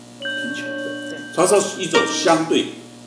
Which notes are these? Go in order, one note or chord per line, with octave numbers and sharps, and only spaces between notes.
D4 C#5 G6 F#7
C#4 D#4 A#4 D6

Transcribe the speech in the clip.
贫穷的。对，它是一种相对，